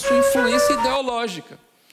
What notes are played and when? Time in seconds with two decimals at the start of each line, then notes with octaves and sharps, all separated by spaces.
0.04 C#5
0.36 B4
0.51 D5
0.78 A#5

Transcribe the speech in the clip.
sua influência ideológica.